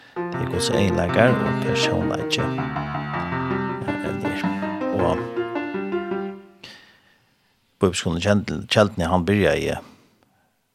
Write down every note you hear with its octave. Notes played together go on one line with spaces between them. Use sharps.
F3
C3
A#3
F3
F3
C3
G#3
C3
A#3
D#4
D#3
D#3
C3
D2
D2
D2
F2
C3
G3
G3
D4
G3
D4
G2
D#4
C4
A#2
A#2
F4
D4
G3
F4
G3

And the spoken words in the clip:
det er god seg egenleikere og personleikere evner. Og bøybeskolen Kjeltene, han byrja i